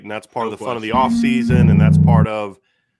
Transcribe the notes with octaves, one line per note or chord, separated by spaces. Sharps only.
A#3
F#2 D#3 F#3 G#3